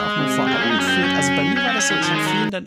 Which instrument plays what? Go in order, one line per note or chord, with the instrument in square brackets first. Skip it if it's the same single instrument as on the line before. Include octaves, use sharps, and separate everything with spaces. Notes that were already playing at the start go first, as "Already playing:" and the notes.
Already playing: [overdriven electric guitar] G#3
[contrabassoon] C3
[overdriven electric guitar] C4
A#3
[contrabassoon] A#2 [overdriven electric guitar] C#4
[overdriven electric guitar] D#4
[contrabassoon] F#2 [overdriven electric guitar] C#4
[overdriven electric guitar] C4
C#4
C#4
C4
C#4
[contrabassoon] D#3 [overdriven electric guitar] C#4
[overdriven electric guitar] F3
G#3
F#3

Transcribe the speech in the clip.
auch mal vor Augen führt, also bei mir war das so, ich habe vielen dann